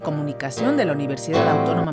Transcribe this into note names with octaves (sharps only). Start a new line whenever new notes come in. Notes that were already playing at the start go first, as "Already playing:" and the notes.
Already playing: A#2 G3 A#3 D#4 G4
A#2 G3 A#3 D#4
A2 E3 G3 C4 F4 F#4